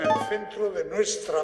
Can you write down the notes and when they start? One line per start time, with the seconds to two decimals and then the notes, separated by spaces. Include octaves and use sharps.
0.04 D#5
0.10 A5
0.15 C#5
0.21 G5